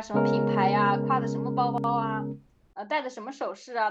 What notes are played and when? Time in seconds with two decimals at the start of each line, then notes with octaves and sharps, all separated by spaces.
0.14 C#3 G#3 B3 C#4 A#4